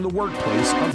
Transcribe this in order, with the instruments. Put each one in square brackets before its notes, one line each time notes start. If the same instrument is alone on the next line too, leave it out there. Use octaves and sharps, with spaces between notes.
[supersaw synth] B3 C4 D4 D#4 F#4 C5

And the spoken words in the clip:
the workplace of